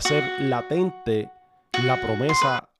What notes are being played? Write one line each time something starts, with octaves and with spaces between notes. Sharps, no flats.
F#4
F#4
C6
B4